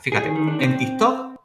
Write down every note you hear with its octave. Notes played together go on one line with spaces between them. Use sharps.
G#4
D#3
D#3
D4
C4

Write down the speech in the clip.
Fíjate, en TikTok,